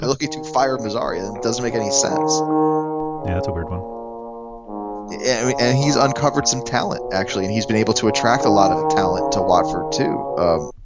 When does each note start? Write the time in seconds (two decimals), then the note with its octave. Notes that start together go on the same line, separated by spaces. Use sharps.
0.21 D#3
0.58 C#3
0.95 A#2
1.33 B2
1.70 C#3
2.08 D#3
2.44 D#3
2.82 D#3
3.19 C#3
3.56 A#2
4.67 G#2
5.41 C#3
5.79 A#2
6.16 A#2
6.54 A#2
6.90 B2
7.28 C#3
7.65 B2
8.02 C#3
8.40 D#3
8.77 D#3
9.14 C#3
9.51 D#3
9.89 C#3
10.26 B2